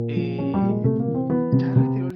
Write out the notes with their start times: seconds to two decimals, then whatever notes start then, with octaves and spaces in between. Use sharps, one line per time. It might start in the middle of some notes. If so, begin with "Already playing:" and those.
Already playing: A#2
0.16 F3
0.38 F3 C#4
0.54 G3
0.61 A#2
0.69 G#3
0.84 C3 A3
1.00 A#3
1.08 E3
1.15 C4
1.29 E3 B3
1.52 C3
1.76 C3